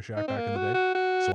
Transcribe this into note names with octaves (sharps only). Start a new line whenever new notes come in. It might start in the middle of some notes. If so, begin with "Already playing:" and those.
D#4
C4
A#3
F#4
F#4
F#4